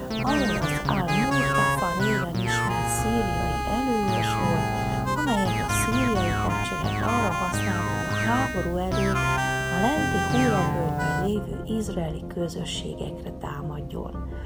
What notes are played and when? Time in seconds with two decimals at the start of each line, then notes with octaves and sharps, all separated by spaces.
0.10 A3
0.27 A3 D#4
0.38 G3
0.45 G#3
0.62 D3 D4
0.85 C#3
1.08 D3 G#4
1.31 C#3 C#5
1.54 C#5
1.77 C5
2.00 C3 B4
2.35 A#2
2.46 A4
2.69 G#4
4.08 A2
5.06 C5
5.16 B4
5.26 A#4
5.36 A4
5.45 A2 G#4
5.69 G#2 F4
5.91 A2 F4
6.15 G#2 F#4
6.49 F4
6.84 G#2 F#4
7.02 F#4
7.07 F4
7.30 F4
7.53 G#2 D#4
8.10 G#2
8.22 A2
8.92 C3 E4
9.15 F4
9.37 G4
10.30 D3
10.99 B4